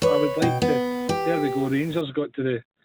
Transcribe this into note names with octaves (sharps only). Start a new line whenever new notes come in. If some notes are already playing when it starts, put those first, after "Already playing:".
B4 C#5
B2 G5
B3
G4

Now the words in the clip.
I would like to. There we go. Rangers got to the